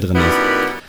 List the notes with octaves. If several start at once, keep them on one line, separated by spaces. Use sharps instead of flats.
F#2 D#3 G3 B3 E4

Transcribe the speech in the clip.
drin ist.